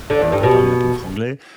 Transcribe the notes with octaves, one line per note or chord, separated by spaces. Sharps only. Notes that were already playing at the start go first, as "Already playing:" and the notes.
D3
E2
G2
B2